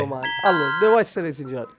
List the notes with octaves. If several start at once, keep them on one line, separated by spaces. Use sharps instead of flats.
A#5 G#6 B6 G7
C6 F6 G6 G#6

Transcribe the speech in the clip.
domande. Allora, devo essere sincero.